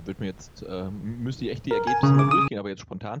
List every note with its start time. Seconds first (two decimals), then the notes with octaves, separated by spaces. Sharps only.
1.71 A#4
1.87 G#5
2.03 C#3
2.19 D6
2.31 D#6